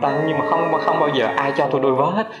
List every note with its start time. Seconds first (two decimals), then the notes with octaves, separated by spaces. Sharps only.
0.07 G#3 C#4 A4 A#5
1.64 C3